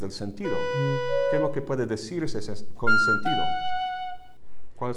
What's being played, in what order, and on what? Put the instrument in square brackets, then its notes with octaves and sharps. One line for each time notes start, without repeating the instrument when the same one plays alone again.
[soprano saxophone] B4
[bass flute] C#3
C#5
[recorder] F6
F#5